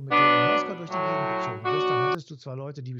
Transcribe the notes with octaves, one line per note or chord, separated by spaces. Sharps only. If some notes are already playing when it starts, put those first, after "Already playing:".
B2 F#3 B3 D4
A2 F#3
B2 F#3 D4 F#4